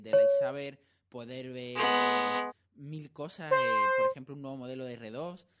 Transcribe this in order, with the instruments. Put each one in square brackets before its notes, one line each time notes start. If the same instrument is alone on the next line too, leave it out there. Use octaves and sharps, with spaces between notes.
[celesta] C#5
[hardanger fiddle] G#3 B3
[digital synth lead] C5